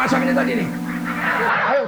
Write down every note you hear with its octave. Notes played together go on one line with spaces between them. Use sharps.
F3 A#3 B3 D4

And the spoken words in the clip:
masang ini tadi nih? Ayo